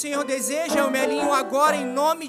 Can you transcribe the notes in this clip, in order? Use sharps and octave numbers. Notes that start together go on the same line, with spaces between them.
C4 B4
G#3 A#3 D#4 C5 D#5
D4 A4
C#4 D4 E4 F#4 G4
G3 B3 B4 E5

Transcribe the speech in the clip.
Senhor deseja, eu me alinho agora em nome